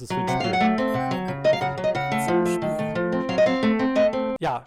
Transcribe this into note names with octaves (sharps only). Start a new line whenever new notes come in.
F#3
C3 F#5
F#3 F5
F#5
A3
C4
C3 F#5
F#3
C#3
F#3 D#5
F5
C#3 F#5
F#3
D#5
C#3 F#5
A3
F3
A3
D#3
A3
F3
C4
F#3 F5
D#5
C4 F5
A3
C4
A3 D#5
C4